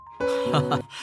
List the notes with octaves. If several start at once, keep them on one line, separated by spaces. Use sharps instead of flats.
C#4 B4
B2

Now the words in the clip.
哈哈，